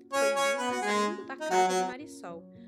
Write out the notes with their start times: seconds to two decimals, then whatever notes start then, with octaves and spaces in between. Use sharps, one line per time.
0.13 C#4 C#5
0.36 C#4 C#5
0.58 B3 B4
0.71 F#4
0.81 G#3 G#4
1.41 D#4
1.51 F#3 F#4
1.68 F#3 F#4